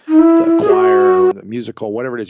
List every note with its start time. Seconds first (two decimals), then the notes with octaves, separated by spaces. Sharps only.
0.08 D#4
0.19 E4
0.44 E4
0.61 G#4
0.69 F#4